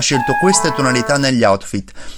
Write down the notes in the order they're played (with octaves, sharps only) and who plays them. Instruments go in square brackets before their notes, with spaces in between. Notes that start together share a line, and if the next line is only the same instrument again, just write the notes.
[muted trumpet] G#5 [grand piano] A5
[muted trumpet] A3 [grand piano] B5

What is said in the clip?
scelto queste tonalità negli outfit